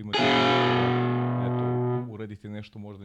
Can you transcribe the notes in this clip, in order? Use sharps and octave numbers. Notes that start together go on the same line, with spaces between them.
B2 G#4